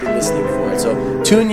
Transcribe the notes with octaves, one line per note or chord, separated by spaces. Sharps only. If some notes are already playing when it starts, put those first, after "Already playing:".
G#3 E5
D#3 B4
C3
C5
D#3
B3 B4
G#3
C3
C3
G#3 A#4